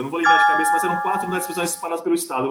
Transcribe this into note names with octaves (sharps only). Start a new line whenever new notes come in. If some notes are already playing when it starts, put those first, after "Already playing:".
G#5 D6 F6 G#6 A6